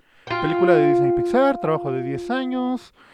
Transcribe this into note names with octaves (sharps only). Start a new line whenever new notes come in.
F4 G5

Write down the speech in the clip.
Película de Disney Pixar, trabajo de 10 años,